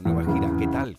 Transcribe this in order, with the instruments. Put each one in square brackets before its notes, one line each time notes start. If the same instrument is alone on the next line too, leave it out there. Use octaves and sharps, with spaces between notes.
[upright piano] E2
C#3 E3